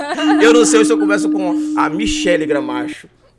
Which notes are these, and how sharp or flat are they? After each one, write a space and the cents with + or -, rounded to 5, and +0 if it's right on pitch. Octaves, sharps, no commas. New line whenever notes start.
D#4 -40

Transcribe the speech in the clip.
eu não sei se eu converso com a Michele Gramacho,